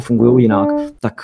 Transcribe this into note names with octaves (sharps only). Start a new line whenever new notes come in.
A#1
D4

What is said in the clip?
fungují jinak, tak